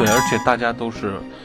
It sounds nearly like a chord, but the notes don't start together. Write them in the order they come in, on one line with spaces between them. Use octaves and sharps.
G#5 D6 B5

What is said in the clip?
对，而且大家都是